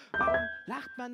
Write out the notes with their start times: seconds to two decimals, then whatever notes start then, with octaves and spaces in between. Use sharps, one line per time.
0.14 G6
0.21 D6
0.27 E5
0.34 G#6